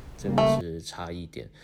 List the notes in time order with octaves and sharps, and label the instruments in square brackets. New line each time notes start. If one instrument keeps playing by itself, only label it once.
[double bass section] C#3 G3 A#3
[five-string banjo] A3